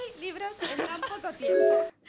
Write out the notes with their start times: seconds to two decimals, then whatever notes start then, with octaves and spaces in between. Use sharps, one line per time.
1.42 C#5
1.48 F#4
1.54 G#4
1.60 E5